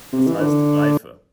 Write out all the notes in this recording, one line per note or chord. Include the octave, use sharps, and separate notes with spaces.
C3
E3
D3